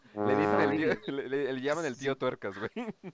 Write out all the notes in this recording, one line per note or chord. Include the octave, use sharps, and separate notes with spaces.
G#2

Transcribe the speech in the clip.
le dicen el tío, le, llaman el tío tuercas, güey.